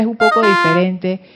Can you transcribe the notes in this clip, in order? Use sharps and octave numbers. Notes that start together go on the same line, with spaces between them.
F5
D#5
F4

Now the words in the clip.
es un poco diferente